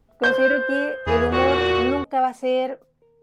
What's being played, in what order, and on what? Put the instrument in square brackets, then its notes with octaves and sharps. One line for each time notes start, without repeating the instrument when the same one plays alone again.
[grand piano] C5 G6
[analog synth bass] E2 [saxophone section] E3 G#4
[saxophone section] A#2 F#4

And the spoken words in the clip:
considero que el humor nunca va a ser